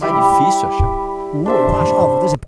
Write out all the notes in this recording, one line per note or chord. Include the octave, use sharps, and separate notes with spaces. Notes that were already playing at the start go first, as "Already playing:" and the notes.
G3 E4 G4
D4 C5 E5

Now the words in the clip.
Mas é mesmo. difícil achar. Uh, eu acho. Ó, vou dar exemplo.